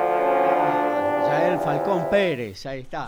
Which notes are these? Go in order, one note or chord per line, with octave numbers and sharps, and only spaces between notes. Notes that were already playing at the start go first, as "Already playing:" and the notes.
Already playing: D2 D3 F3
C#4
D4
E2 C3 F3
E4